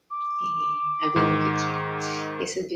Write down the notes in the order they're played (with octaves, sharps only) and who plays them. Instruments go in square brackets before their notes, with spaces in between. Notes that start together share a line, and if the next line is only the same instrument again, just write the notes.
[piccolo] D6
[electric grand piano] G#2 D#3